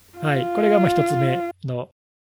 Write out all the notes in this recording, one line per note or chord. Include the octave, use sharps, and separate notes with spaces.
F4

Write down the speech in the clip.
はい。これがまあ一つ目の